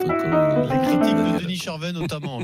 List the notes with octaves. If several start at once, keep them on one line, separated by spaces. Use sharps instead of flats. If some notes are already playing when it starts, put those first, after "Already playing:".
Already playing: F#4
E4
D#4
B3
C4
D4
A3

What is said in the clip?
Les critiques de Denis Charvet notamment.